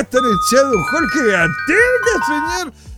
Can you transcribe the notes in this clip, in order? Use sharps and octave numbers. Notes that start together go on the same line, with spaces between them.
D#6
D7
F#6
A#6
D7
G6
F#6
C6
A#5